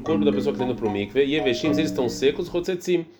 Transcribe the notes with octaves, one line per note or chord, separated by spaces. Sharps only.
A#2 G#3 D4 A#4
G#4 B4
F#5 A#5
F#5 A#5
D#5 F#5
A#2 F#3 D4 B4 D#5
A#4